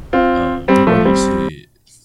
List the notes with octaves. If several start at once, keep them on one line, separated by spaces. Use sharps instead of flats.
C4 F4
G3 C4
F3 A3
G3 C4